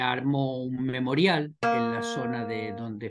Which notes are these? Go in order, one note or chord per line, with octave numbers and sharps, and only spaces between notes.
A#3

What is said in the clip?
armó un memorial en la zona de donde